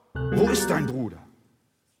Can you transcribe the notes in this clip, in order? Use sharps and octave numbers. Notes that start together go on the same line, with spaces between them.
D2 C3 A4 F#6
G3 B3 F4 F#4 G#4
A#5 D6 F#6 G6 A6
G3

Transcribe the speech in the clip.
wo ist dein Bruder?